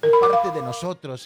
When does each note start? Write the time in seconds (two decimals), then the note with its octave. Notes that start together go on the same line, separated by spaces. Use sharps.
0.03 A#4
0.13 B5
0.23 D6
0.33 F5